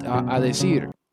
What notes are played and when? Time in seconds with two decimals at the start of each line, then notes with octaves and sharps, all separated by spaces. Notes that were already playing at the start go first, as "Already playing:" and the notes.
Already playing: C#2 F#2
0.14 B2 F#3
0.37 C#3 A3
0.60 C#2 C#3